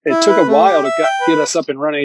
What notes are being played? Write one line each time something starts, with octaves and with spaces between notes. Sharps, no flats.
E4
B4
A3
G4
E5
G5
B4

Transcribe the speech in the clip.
It took a while to get, us up and running.